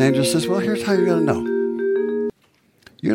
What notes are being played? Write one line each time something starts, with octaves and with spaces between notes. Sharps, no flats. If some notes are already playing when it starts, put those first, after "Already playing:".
Already playing: A#3 F4
C5
A#4
G4
A#3 F4 G#4
G4
G4
A#3 D#4 G#4
G#4